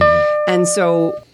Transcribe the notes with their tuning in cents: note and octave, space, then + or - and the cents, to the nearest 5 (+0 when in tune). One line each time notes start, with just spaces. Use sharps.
D5 +35